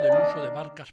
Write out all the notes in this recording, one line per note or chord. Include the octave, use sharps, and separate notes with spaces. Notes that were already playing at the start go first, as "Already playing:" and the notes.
Already playing: D5
D#3 A#3 D4